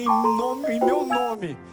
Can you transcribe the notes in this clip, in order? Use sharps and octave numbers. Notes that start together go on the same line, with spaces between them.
G5 A5 B5 C#6 D6
A4 A#5 C6
D#5
F4 F#4 B4 C5 G5
F5 G#5 E6 G#6 F7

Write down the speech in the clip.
em, nome, em meu nome,